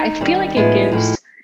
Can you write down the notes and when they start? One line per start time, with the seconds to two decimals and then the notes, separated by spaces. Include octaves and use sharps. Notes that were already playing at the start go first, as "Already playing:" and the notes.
Already playing: D#4
0.20 D#3 G3 C4
0.56 A2 F3 G#3 B3
0.92 A2 F3 G#3